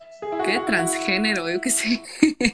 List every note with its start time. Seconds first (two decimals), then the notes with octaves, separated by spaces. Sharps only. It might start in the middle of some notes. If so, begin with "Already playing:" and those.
Already playing: E5
0.22 G#4
0.32 E4
0.39 F#4
0.56 F#4
0.67 E4
0.79 F#4